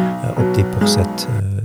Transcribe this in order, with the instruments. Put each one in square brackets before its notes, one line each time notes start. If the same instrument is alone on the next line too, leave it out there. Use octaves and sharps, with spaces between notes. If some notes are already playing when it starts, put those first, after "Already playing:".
Already playing: [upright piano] B1 [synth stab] F#3
[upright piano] B2 F#3
[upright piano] B1 [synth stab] G#3